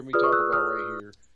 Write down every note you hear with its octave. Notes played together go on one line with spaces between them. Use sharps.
F4 G#4 B4 D5 D#6 F6
C#6 D#6
E6 F#6
D#6 F6